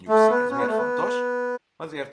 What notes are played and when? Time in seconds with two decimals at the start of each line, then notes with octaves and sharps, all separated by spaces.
0.09 A3
0.30 B3
0.50 C#4
0.58 B3
0.68 A3
0.76 B3